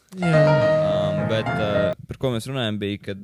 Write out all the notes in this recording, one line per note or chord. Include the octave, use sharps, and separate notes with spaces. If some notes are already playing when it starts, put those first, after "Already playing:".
F5
G1 G2 D#3 D#5
A#4
D#2 D#3 D#5
D#2 D#3
A#1 A#2 F3
F1 F2 C3 F5
F3 D#5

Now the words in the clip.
Jā, Um, bet uh, par ko mēs runājam, bija, kad.